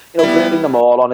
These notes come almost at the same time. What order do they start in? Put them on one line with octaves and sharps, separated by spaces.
E4 G3 B3